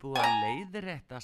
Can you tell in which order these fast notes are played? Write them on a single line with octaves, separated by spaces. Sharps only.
G#5 D6 A#5